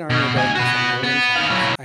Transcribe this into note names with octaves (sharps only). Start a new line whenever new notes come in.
B2
D2 G#5
F#4 B4
B3
D#4 F5
F#3 E4